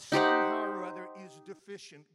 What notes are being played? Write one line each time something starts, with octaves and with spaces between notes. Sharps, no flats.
D#4 G4 C5 F#5